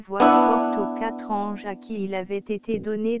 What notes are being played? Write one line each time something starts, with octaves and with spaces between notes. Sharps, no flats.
B3 D4 E4 F#5